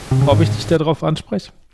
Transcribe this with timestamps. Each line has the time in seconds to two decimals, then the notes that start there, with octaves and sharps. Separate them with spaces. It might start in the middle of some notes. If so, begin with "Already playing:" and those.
0.11 C3
0.21 C#3
0.31 G#2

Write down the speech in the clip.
ob ich dich darauf anspreche.